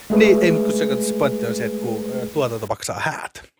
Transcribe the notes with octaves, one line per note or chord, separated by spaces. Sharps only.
G#3 A3 G#4 B4